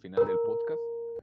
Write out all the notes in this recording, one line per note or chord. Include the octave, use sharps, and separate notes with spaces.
A#4